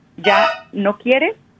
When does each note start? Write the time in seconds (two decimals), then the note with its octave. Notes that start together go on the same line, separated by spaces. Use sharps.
0.24 F#5
0.27 A#5
0.30 D#6
0.32 E5